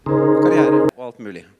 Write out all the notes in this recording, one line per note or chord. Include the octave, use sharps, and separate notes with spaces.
C#3 D#4 G#4 A#4 C5